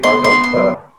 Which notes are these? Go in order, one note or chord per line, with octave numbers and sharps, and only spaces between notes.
B3 C6
C6
B3
C6
F#3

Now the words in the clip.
part of uh,